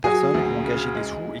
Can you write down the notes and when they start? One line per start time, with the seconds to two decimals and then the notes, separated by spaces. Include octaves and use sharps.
0.04 F#3 G#4 G#5
0.34 D2
0.64 C#3
0.95 G#3